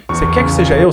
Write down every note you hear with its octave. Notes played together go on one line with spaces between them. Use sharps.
E2 C#6
C#3